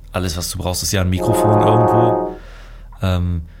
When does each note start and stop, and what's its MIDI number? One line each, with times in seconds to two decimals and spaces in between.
1.19 2.35 53
1.19 2.35 54
1.19 2.35 56
1.19 2.35 63
1.19 2.35 66